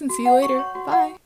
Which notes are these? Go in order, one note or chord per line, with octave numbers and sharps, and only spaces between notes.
F#4
F#5
C#6
C#5
F#4
F#5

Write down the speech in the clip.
and see you later. Bye.